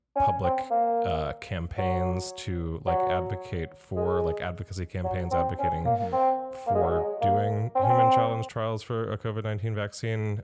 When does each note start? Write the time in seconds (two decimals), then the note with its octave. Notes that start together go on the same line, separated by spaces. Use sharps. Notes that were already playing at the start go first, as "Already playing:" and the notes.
0.16 C#4
0.43 C4
0.71 A#3
1.78 F#3
2.87 F#3
3.96 G#3
5.04 F#3
5.31 C4
5.59 C#4
5.86 A#3
6.12 C4
6.67 A#3
6.75 G#3
6.82 F#3
6.90 G#3
7.21 A#3
7.75 C4
7.83 C#4
7.90 C4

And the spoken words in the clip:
public uh, campaigns to like advocate for like advocacy campaigns advocating for doing human challenge trials for a COVID 19 vaccine.